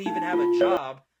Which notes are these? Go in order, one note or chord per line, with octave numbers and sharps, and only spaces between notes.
D#4
F4
C#5